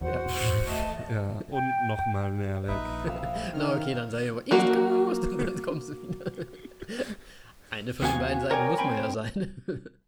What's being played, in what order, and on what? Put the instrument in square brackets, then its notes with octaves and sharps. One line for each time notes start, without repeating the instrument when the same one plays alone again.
[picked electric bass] E2 [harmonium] F#4 C5 F#5
[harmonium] A3 D#5 A5
[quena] G5
[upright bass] A#1 [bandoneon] D#4 B4 E5
[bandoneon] F2 C3 [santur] F5 E6
[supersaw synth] D#3 F6
[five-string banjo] F#3 A#3 F#4
[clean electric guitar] D#2 B3 F#4 F5 G#5
A#4 C#5 D5 G5 G#5
C4 G5 G#5 B5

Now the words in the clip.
Ja. ja, und noch mal mehr weg. Na, okay, dann sei aber East Coast und dann kommst du wieder. Eine von den beiden Seiten muss man ja sein.